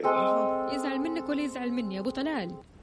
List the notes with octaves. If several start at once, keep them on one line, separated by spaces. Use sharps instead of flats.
G#3 C4 A4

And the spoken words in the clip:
ليش. يزعل منك ولا يزعل مني؟ يا أبو طلال.